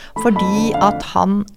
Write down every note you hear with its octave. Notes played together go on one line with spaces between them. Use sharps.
A3 B5
F2 B5
D3
D4 F5